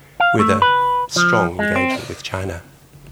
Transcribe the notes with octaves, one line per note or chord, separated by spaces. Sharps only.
F5
A3
B4
F3
G#3
C4